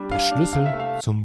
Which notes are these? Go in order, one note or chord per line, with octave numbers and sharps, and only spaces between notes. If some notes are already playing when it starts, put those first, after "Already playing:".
Already playing: G3 D4
D4 F5
D4
C3 F5
E5
A3
F5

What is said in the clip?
der Schlüssel zum